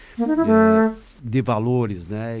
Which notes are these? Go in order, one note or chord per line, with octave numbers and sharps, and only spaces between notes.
A#3
D#4
E4
A3